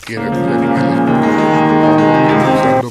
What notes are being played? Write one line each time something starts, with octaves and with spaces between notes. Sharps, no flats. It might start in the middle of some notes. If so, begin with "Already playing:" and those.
C#3 A#3
F3
A#2
A#3
F3
A#2
D#2 D#3
G#3
G#3
D#2
G#3
D#4
G#3
C3
C#2
C3 C4
C3